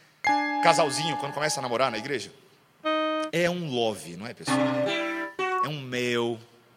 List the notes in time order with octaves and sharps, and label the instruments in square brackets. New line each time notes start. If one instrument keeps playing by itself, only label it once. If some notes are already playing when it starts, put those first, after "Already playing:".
[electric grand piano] D4 G#5 C7
[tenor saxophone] D#4
[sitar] B2 D4
G3 E4
F#4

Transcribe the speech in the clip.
casalzinho quando começa a namorar na igreja? É um love, não é, pessoal? É um mel,